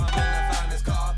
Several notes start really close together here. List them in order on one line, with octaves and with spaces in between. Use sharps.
F#5 G4 G#5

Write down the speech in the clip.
I'm in the finest car.